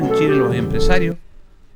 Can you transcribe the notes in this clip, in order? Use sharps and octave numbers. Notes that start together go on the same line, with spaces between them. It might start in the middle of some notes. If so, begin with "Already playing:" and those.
Already playing: B2 F#3 A3 C#4 F#4
A4
G4
E2 C#3 G3
A4